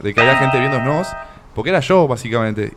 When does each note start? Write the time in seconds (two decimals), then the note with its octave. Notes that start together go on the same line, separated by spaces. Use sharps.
0.18 D#5 E5 G5 A#5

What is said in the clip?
de que había gente viéndonos, porque era yo, básicamente.